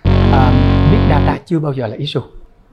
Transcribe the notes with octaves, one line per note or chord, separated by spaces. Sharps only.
F#1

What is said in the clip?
Um, big data chưa bao giờ là issue.